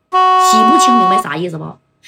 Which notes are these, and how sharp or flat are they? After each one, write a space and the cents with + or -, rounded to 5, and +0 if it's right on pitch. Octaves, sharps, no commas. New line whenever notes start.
F#4 +5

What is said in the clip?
洗不清，明白啥意思不？